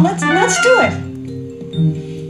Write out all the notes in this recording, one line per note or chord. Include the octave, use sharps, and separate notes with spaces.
D4
F#5
F#4
F#5
F5